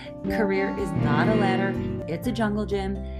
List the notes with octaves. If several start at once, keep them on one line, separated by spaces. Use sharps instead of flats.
G3 D4 G4
C#4
B2 E3 F3 A#3